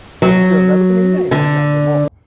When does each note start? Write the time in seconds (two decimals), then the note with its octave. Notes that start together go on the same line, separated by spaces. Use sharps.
0.22 F#3
1.31 D3